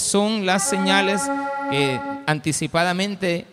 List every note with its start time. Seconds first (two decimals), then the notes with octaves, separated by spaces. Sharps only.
0.50 G4
0.65 C#4